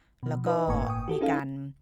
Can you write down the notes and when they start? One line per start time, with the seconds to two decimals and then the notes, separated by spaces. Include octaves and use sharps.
0.23 B2 F3
0.45 D#4 B4 D#5
0.68 G1 A2 A#3 G#5 C#6
0.87 G5 D#6
1.08 F#4 G4 A4
1.21 C#4 D#4 G#4 A4 F5